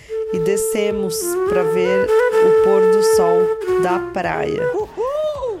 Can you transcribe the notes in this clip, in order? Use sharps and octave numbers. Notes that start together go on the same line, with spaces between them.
A4
A4
F4
F#4
G#4
A4
B4
A4
B4
A4
G#4
F#4
F4
G#4
B4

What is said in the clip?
e descemos para ver o pôr do sol da praia. Uhul!